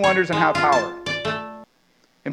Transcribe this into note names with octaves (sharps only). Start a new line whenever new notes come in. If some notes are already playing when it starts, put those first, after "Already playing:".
C#5
G#3
F4
A5
D5
A3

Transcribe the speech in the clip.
wonders and have power. And